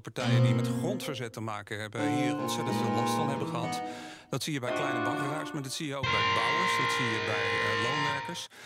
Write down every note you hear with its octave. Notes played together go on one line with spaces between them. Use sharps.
B2 A#3 C4
D3 C5
A#2
G#3 D#4 B4
E3
B3 D#4
A2 D4 F4 F#4 C5 D#5
A#4 C5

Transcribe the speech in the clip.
partijen die met grondverzet te maken hebben, hier ontzettend veel last van hebben gehad. Dat zie je bij kleine baggeraars, maar dat zie je ook bij bouwers. Dat zie je bij uh, loonwerkers.